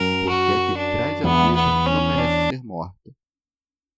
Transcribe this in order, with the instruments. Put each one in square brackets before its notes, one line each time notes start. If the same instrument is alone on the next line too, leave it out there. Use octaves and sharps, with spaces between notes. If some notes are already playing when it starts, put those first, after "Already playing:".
Already playing: [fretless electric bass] F#2 [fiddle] A#4
[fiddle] F#4
D4
[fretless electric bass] E2 [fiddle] B3
[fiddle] B3
C#4
D4